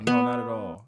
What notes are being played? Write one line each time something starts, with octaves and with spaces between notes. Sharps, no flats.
B3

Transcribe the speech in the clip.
No, not at all.